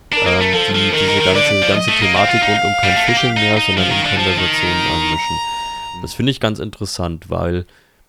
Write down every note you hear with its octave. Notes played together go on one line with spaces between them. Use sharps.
D4 A#4
A#3
A3
F3 A4
F3
D#3 A#4
D#3
D#3
D3 D5
F3
D#5
A3
A#3
C4 F5
F4
D#4
G3
A3
A#3
G4
D#4
D#4
F3 F5
D#3
D3
F3 A5
D#3
A#5